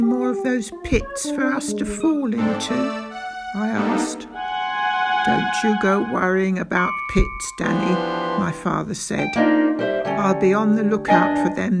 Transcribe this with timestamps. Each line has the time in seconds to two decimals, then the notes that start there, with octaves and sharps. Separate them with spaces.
0.02 G4
0.72 F4
1.01 C#5
1.24 D4
1.68 G#3
2.00 D#6
2.36 G#2 C4 D4 A4
2.67 A3 D5 E6
3.10 F#5
3.74 G3 A#3 B3 D4 D#4 A4
4.35 F#5 G#5 C6
6.76 C6 D6 C#7 D7
7.62 E3 F3 B3 D4 G4 C6
9.19 G5
9.36 A#3 C4 D4 D#4 F4
9.79 G3 C5 E5
10.05 D3 G3 C#4
11.08 E2 D4 D#5 G#5